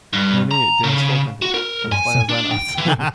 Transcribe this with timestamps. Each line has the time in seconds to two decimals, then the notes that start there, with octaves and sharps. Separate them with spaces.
0.13 G2
0.51 A#5
0.84 C#3
1.42 F#4
1.54 A#4
1.92 G#5
2.29 D4
2.51 G5
2.78 E3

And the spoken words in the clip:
Nee, nee, der Stroll kennt den. Weil das war ja sein Arzt.